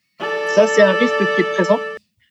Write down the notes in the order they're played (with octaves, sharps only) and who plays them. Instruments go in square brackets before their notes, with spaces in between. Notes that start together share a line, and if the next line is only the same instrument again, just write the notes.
[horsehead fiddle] A4 D5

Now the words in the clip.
Ça, c'est un risque qui est présent.